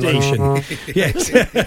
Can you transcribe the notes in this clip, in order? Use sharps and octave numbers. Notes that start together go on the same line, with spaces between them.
C#3
C#3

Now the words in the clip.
lotion. yes.